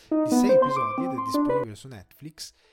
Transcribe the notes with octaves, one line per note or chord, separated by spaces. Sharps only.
D#4
B3
C5
C6
D6
C4
C6
D4
B4